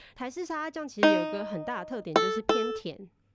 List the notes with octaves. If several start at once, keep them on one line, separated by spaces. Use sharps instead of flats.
D#4
A4
A4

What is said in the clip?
台式沙拉酱其实有一个很大的特点，就是偏甜。